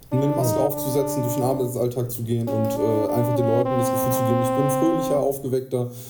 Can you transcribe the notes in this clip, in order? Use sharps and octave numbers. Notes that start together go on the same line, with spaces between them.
D4
D#4
D4
C#4
D4
D4
C#4
C4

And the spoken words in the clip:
eine Maske mhm. aufzusetzen, durch den Arbeitsalltag zu gehen und äh, einfach den Leuten das Gefühl zu geben, ich bin ein fröhlicher, aufgeweckter